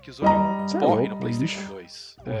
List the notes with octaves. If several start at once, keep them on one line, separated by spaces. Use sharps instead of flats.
G3 D#5 A#5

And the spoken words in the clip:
Killzone 1 é um Você é porre é louco, no PlayStation lixo. 2. É.